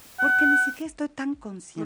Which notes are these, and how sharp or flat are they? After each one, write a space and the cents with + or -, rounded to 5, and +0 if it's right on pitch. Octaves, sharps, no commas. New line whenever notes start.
F#5 +25